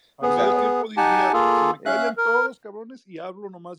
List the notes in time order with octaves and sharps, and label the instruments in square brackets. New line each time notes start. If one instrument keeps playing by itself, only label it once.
[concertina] B3 G#4
D#4 G4 F#5 G#5 A5
A#3 F4 G#4 A4
C#4 E5 F5 F#6
A#4